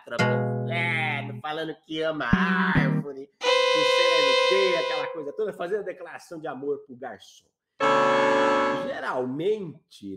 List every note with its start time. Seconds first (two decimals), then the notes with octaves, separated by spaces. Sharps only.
0.19 B2 G#3 F5
2.33 F#3 G3
2.75 D#3 G3 A#3 C4
3.41 B4 C5
7.81 D2 B2 D3 C#4 A4 C#5